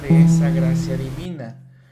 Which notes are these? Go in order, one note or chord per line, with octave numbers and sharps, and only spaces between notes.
E3